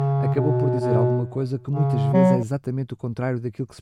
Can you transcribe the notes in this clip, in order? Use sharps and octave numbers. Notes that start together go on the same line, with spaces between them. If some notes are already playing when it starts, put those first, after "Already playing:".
Already playing: C#3
B2
B2
C#3
F#3